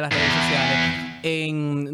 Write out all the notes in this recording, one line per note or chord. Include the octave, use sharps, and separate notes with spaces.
E2 G#2